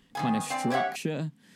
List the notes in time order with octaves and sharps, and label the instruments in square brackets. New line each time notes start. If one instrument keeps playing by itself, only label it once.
[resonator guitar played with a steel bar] D#3 B3 G#5
C4 D5
G4 C#5 D#5 E5 F#5